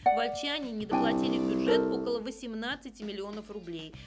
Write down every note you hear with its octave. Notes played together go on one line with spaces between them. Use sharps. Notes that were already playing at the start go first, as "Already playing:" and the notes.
D5 F#5
C2 D4 G5 G#5
A4 A#4 C5